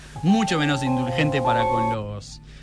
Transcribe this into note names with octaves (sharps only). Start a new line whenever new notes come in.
G#5
A3 G5
C#4
A3
C4 G#5
F4
C4
G#5
F#3 A5
C#4 C#6
C#6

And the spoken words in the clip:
mucho menos indulgente para con los